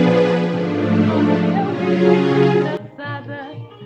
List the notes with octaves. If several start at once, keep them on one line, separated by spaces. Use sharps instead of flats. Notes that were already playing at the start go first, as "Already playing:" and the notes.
Already playing: F3 B3 D4 G#4 B4
G#2 F3 A3 D4
C#3 F#3 C#4 F4 G#4